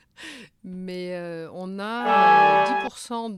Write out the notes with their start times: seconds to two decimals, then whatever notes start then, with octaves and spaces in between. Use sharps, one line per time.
2.05 G3 A3 G#5